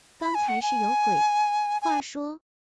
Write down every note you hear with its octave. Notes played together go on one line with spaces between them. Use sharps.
B5
G#5
F#5
G#5
G#5